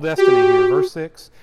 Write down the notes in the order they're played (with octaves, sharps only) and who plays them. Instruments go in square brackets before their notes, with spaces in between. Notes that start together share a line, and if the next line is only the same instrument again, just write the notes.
[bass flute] F#4 [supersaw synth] G4